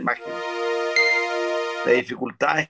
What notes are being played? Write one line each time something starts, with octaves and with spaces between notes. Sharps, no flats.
F4 A#4 D#5
C7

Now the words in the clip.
imagen. De dificultades